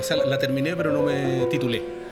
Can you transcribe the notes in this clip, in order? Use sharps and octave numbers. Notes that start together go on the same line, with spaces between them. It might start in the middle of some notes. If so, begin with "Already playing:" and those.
Already playing: C5
C5
C#5
D5
C5
B4
F#4
F4
B4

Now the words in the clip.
O sea, la terminé pero no me titulé.